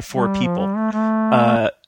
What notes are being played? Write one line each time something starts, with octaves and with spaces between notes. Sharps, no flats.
G3
F3
G3
A3
A3